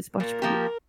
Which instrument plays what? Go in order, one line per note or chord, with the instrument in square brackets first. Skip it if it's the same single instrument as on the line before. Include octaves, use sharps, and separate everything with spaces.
[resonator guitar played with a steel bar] A#2 [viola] A#4
[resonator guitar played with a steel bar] F3 A#3 G4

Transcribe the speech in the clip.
Esporte Clube.